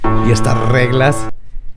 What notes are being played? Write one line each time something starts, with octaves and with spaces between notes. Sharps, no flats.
A2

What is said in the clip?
Y estas reglas.